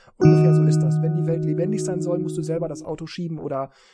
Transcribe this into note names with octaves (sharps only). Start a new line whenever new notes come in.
D#3 D#4 F#4